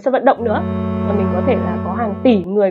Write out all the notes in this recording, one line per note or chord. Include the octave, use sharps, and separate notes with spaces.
F#2 A3